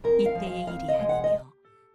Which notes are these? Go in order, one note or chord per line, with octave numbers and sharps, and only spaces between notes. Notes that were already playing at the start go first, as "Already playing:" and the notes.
F2 A#4
F5
F3 G#3
F5
F2 F5
D#5
F3 G#3
F#5
D#5